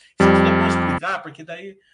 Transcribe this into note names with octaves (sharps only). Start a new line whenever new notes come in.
F2 G3